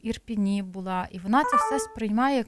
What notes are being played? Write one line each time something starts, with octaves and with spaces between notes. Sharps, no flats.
B4
D5
A4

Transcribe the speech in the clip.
Ірпіні була, і вона це все сприймає